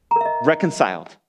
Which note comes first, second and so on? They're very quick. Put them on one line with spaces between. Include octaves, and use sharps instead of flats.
A#5 A#4 E5 D#5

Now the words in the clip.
Reconciled,